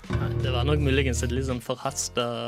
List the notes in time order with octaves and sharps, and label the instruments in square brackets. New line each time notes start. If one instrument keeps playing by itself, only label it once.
[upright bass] A#1 D#2